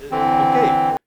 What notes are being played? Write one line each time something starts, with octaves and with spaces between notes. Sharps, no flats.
D3 E3 C4